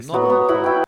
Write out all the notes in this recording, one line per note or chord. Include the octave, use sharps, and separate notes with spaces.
F#3 B3 F#4
B3
F#3 E4 F#4 B5
E4 G5